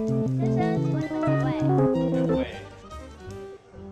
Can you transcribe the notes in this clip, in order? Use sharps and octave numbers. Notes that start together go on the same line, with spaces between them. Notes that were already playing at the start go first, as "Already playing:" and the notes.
Already playing: A3
C3
C3
A3
E3
C#3
D#4
D#4
E5
C#3 D#5
D#4
C#3
F#4
C4 G#4
E3
C4
C4 A4